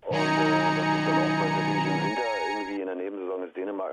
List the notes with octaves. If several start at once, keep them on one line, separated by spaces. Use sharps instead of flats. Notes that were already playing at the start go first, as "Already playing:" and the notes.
D#3 F#3 D#4 G#5 A#5 C#7